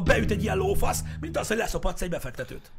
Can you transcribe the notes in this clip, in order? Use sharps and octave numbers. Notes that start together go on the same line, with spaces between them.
D#2 G#2 D3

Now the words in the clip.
beüt egy ilyen lófasz, mint az, hogy leszopatsz egy befektetőt.